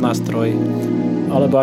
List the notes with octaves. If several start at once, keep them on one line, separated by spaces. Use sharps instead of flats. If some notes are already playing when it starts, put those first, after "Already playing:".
Already playing: A#2 F3 G#3 B3 D4 D#4
G#4
G#4
G2 D#3 F#3 B3 G4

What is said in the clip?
nástroj alebo